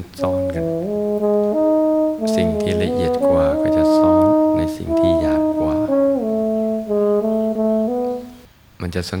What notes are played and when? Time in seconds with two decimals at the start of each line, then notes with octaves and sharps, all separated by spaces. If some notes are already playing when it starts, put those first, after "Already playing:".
0.19 C#4
0.53 E3
0.86 G#3
1.20 G#3
1.54 D#4
2.20 A3
2.54 G#3
2.87 B3
3.21 C#4
3.54 D#4
4.88 E4
5.21 D#4
5.55 D#4
5.88 C#4
6.21 A3
6.88 G#3
7.22 A3
7.55 A3
7.88 B3